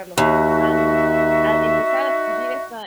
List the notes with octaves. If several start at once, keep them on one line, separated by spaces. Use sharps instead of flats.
D#2 D#4 F#4 E5